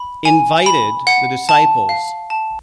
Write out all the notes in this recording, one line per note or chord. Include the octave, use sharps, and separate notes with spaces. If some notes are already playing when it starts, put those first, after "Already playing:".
Already playing: B5
G#5
B5
F#5
A5
F5
A5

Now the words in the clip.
invited the disciples,